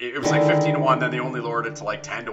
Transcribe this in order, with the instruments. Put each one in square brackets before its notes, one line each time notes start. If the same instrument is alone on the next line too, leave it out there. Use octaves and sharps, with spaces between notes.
[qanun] D3 D#3 G#3 E4